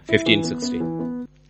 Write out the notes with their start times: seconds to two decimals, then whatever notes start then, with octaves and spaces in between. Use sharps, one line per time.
0.09 E4
0.26 E3
0.44 B3
0.62 B3
0.80 E3
0.99 B3